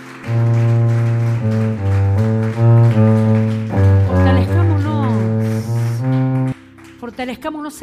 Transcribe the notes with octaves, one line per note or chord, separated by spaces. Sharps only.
A#2
A2
G2
A2
A#2
A2
G2
F#2
G2
A2
A#2
C3